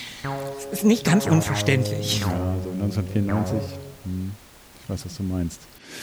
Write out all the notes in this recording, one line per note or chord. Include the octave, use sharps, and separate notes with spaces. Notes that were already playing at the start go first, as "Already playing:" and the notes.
C#3
C#3
G#2
G#2
G#2
F#2
G#2
F#2
C#3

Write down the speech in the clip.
ist nicht ganz unverständlich. Ja, so 1994. Hm. Ich weiß, was du meinst.